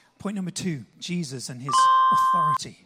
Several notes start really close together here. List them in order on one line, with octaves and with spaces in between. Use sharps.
D6 C6 G6